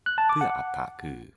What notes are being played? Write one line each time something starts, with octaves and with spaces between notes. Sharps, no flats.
F#6
A5
D6
F#5